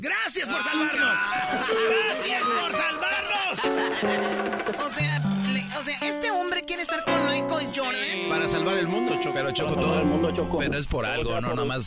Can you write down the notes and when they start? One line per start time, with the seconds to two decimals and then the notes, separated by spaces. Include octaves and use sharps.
0.72 D#4
0.96 F#6
1.31 F#5
1.67 A4
2.09 D#5
2.28 F#5
2.40 D#6
2.74 D#5 D6 D#6
3.64 C#4 F#4 A4
4.02 G#3 G4 C5 C#5 F#5
5.00 D3
5.24 G3
6.02 D4
6.89 E5
7.07 B2 F#3 C#4 E4 C5
8.09 G3 F4
8.87 F4 F#4
9.63 F2 F#3 C4